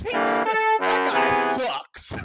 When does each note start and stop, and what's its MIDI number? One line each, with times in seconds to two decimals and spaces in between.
0.12 0.44 50
0.12 0.44 52
0.12 0.44 55
0.12 0.44 58
0.45 0.74 69
0.79 1.07 42
1.12 1.54 48
1.12 1.54 52
1.12 1.54 59
1.12 1.54 68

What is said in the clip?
He's that guy sucks.